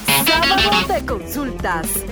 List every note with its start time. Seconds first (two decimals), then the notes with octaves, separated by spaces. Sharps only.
0.09 C#3
0.28 E4
0.43 C#4
0.58 A3
0.73 F#3